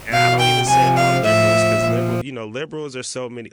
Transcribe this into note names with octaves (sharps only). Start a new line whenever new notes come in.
B2 F5
G5
C3 F3 G#5
F5
A2 F3 E5
A#2 F3